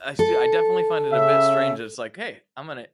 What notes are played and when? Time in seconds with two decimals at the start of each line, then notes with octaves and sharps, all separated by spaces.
0.19 A4
1.11 C#3 E5